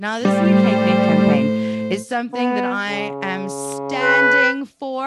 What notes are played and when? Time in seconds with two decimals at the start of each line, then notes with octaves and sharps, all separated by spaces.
0.25 A2 G3 C5
2.34 B3
2.89 C#3
4.02 B4